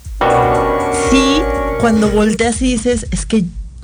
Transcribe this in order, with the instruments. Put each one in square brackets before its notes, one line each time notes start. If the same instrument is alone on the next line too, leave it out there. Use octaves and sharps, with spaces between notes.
[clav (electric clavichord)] B2 F#4 [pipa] G3 [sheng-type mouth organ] C#4 D4 C#6 [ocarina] A#4